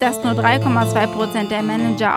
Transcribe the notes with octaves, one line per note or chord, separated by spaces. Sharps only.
A3
A2
A2
F3
A3
F3
G#3
G#3
D#3
A#2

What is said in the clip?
dass nur 3,2 Prozent der Manager